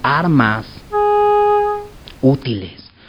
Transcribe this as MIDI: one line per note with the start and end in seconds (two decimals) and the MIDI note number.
0.92 1.87 68